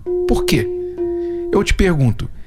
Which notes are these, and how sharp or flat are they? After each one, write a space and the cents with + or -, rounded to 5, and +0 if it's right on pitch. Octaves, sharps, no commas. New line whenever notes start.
F4 +40
F4 -15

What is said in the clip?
Por quê? Eu te pergunto: